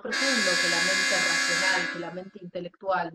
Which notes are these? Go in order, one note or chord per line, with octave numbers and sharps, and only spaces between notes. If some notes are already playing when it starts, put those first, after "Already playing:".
C4 D4 E4 F4 C5 C#5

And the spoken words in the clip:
profundo que la mente racional, que la mente intelectual,